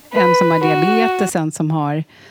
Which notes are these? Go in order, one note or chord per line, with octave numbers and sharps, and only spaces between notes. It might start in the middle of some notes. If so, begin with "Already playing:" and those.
B4
F#4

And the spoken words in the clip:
En som har diabetes, en som har